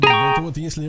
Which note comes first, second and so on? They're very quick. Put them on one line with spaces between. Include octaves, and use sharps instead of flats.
G#4 A#5 G5 C#6